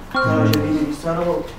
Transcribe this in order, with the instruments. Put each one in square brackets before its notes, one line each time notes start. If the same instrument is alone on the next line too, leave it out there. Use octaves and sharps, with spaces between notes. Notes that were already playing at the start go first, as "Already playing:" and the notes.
[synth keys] C4 [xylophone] C#6 F6